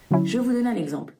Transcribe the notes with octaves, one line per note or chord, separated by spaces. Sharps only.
D3 F#3 C#4 E4